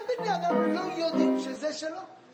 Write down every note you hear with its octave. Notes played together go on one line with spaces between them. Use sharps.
F3
G#3 B3 D#4 B4
D#3
G3 C4 D#4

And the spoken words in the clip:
Ben Adam lo yodim shezeshelo.